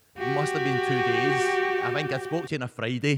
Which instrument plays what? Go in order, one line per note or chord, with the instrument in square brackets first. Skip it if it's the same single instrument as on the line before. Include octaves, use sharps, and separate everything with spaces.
[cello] F#4 G4